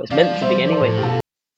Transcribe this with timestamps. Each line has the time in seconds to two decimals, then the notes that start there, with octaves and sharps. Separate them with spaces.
0.11 F3 D5 F5
0.34 G3
0.42 C5 E5
0.57 F3
0.68 D5
0.72 A4 C5
0.81 A2
0.97 G4
1.02 B2 F4 A4